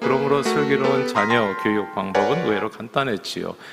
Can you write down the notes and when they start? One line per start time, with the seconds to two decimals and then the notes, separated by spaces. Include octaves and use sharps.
0.02 A#3 G#4 B4
0.45 A3 F#4 A#4
0.84 B3 G4 A4 B4
1.15 A#5 C6 D#6 F6 A#6 B6
1.30 G5 A5 C6 A#6
2.14 A#4 B4 C#5 D5 F#5 G#5